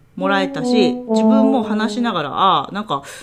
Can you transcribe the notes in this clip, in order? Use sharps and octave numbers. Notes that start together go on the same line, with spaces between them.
C#4
B3
A3
G#3